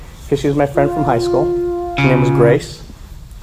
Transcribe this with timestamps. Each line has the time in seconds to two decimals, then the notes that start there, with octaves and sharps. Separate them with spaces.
0.74 F4
1.98 C#3